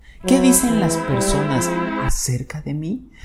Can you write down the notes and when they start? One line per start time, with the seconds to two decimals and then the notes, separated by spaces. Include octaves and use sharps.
0.25 F#3 G#3 C4 E4
0.68 E3
1.12 G3
1.55 F3